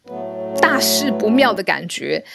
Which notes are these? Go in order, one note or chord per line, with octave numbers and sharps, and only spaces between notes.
A2 F#3 A3 B3 B4
C#4 C#5
C#5
B4
C#4 C#5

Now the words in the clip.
大事不妙的感觉。